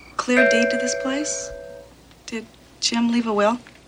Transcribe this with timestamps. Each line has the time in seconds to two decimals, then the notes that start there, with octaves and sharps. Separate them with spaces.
0.36 B4 C#5 E5 G6 C7 D7